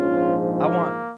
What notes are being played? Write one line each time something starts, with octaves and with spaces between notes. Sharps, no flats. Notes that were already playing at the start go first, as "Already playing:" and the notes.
Already playing: A#1 G#2 F3 C#4 F4
A#3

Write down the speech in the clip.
I want